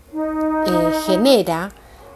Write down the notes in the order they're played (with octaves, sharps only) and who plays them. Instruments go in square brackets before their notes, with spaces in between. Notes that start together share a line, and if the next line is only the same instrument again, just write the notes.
[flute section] D#4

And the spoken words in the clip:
eh, genera,